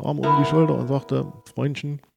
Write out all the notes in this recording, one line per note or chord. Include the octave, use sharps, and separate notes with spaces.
B3 E4 A#4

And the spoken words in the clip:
Arm um die Schulter und sagte, Freundchen,